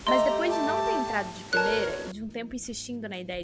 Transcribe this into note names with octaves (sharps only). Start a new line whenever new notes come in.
A3 G4 D#5 A#5 C6
A5
B2 D3 A#4 C#5 A5 F#6